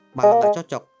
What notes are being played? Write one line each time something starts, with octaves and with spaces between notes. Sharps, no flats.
G#3
A#3
G#3